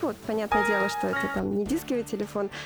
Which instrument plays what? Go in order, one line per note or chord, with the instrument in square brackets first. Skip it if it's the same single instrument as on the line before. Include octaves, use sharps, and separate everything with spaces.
[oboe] A#4 [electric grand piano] G#5 D#6
[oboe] C#4 [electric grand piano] F6 A#6